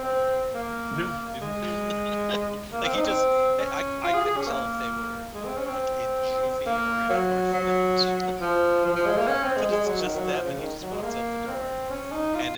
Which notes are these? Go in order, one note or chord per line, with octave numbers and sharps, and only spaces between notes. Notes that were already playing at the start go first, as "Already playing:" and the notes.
Already playing: C4
A#3
G#3
A#3
C4
D#4
C4
C#4
F4
G#4
G#4
C#4
A#3
G#3
C4
C#4
C4
A#3
F#3
F#3
F3
F3
F3
G#3
A#3
C#4
C4
G#3
G#3
F#3
D#3
F#3
F3
C#3
D#3
F#3
G#3
A#3
C4
C#4
D#4
F4